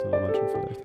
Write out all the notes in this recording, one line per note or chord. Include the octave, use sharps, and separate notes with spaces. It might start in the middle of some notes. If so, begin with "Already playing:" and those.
Already playing: G4 C5
D5
A4
G4
G4